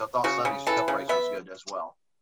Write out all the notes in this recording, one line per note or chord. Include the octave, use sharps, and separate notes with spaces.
C#3 F#4
C#3
E3 A4
C#3
B3 E5